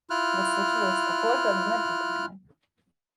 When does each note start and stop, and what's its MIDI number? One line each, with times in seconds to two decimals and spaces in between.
0.10 2.26 64
0.10 2.26 65
0.10 2.26 89
0.10 2.26 90